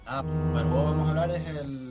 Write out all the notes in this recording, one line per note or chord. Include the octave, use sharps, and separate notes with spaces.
E2 D#3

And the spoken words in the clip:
Ah, pues el juego que vamos a hablar es el